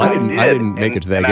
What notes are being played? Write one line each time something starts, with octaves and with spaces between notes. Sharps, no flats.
G3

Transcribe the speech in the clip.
I didn't. I, did. didn't make And- it to that gig.